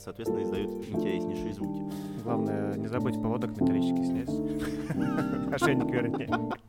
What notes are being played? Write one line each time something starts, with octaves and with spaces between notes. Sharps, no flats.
G3 A#3 F4 A4
F3 A3 D4 F4
D#3 G3 D4
D#3 A3 C4 G4
A2 A3 D4
C3 F3 C4 F4 A4
D3 A3 D#4
C3 D#3 G3 A#3 D4
C3 D#3 A3 D4 F4
A#2 A3 D4